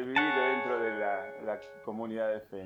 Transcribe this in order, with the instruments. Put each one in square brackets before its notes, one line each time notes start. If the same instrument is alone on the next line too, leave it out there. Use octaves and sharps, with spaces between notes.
[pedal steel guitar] G#4 C#5 F#5 A5